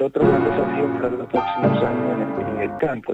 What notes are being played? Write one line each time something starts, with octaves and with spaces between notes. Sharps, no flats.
G2 A#2 C#3 F3 C#4 F#4
F5 G5 A5 D#6
A2 C#3 G3 A3
G1 C#2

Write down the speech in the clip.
otro gran desafío para los próximos años en el, en el campo,